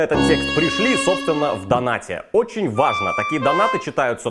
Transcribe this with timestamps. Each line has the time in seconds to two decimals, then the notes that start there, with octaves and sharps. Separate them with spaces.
0.14 C#2 C#4 D4 C#5
2.77 D6
3.42 C5